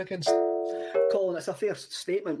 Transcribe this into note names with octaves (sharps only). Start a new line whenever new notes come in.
F4 A4 D5 E5 F#5
G4 A#4 C#5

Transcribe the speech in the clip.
against. Colin, it's a fair statement.